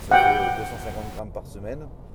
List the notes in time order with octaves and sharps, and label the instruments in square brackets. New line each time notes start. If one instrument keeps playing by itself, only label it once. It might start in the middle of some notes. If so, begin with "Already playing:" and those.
[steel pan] F#5 G5